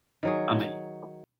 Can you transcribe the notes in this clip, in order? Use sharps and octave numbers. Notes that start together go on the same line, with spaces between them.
D#3 F#3 G#4